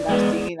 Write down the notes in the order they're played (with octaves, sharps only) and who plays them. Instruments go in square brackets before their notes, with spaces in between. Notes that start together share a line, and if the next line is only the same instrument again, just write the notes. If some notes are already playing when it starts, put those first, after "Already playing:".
Already playing: [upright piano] D5
[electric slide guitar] G#3 B3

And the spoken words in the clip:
that I've seen,